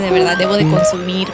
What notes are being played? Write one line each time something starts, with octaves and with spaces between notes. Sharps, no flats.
F#4
G6
D#5
D#3
D#5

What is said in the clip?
de verdad debo de consumir